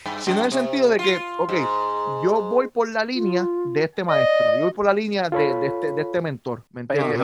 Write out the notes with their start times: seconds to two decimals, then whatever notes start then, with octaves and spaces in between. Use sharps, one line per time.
0.06 G2
0.27 F#2
0.52 C3
0.99 F4
1.49 G#2
3.15 F4
4.09 D5 D#5
5.32 F4 A4 C#5 B5